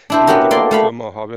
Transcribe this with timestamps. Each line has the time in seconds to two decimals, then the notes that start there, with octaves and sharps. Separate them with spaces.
0.10 D4 E4 C5
0.27 B3 C#4 F#4 G4 A#4
0.51 A#3 A4 D5 C6
0.71 A3 F5 B5